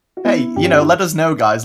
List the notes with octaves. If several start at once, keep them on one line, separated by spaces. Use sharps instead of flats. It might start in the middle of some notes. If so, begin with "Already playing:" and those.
F#4
B3 E4
G2 G4
C#4
D4
E4